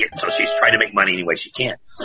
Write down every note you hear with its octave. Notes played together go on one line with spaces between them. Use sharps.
G5
D5
G#4
E5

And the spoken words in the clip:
it, so she's trying to make money any way she can.